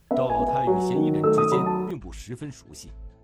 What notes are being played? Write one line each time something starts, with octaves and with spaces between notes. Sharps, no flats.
B3 E5
G#5
B3
G#5
F#3
D#3
A3 E6
D#6
F#3 B5
A5